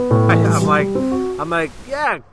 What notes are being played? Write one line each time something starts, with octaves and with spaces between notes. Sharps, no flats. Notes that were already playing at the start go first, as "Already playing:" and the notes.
Already playing: B3
A2
E3
G3
G3
G3
C4
F#4